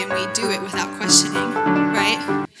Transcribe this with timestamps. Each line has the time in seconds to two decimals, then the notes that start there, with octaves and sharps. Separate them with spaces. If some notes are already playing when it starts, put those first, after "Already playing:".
Already playing: A2 G3 B4
0.11 A2 C#5
0.42 G3
0.73 G2
1.04 F#3
1.09 D3
1.35 G2 B4
1.56 A4
1.66 D3 F#3
1.76 D4
1.97 G2 D4
2.28 D3 G3